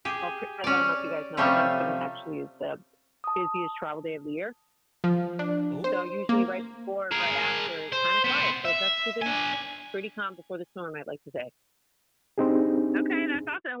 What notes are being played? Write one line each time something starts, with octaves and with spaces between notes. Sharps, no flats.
G4 G#4
C#4 D5
C3 F3 G3 A3 C#4
A5 D#6
F3
D4
C5
A#3
G#4 A#4
C5
B3 C5
E5
D4 G#5
C4 D4 D#4 G4 G#4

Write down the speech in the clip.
Well, Chris- I don't know if you guys know, but Thanksgiving actually is the busiest travel day of the year. Oh, So usually right before and right after is kind of quiet. So it's actually been pretty calm before the storm. I'd like to say. Okay, that's awesome.